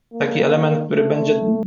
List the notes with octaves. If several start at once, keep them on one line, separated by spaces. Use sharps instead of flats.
A#3
A3